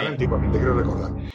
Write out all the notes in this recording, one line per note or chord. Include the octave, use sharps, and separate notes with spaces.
G1 C#2